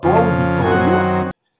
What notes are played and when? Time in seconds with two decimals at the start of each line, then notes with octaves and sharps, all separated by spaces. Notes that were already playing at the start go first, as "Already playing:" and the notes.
0.03 F2 C#3 F3
0.62 F#2 D#3 F#3 C4 G#5
0.72 F#5
0.81 G#5
0.92 F#5